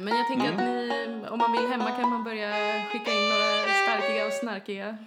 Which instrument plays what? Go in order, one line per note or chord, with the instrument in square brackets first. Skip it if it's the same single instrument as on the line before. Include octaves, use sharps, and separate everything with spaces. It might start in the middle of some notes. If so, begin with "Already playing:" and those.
[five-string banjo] A#4
G#3
F#4
C#4
A#4
B4
B3
B5
[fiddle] G#4
D5
G4
C#5